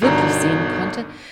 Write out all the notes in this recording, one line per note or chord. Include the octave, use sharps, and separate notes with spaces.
G1 B2 D3 D#3 D4 A#5